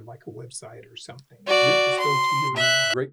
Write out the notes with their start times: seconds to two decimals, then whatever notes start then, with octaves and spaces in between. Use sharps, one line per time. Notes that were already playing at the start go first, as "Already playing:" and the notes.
1.47 F#4 D5
1.99 C6
2.56 E5 F#6